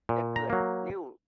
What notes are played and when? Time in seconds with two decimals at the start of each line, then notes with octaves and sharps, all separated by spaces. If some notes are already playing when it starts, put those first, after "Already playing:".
0.09 A#2
0.36 A#5
0.50 F#3 A#3